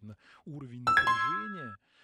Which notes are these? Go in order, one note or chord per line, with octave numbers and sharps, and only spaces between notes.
E6
G#6
C6